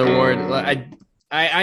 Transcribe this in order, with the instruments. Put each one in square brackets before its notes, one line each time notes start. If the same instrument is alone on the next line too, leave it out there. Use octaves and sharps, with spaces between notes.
[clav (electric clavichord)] F#2 D3 F#3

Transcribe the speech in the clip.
award. I I,